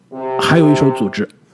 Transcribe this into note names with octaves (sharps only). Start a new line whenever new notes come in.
C3
C3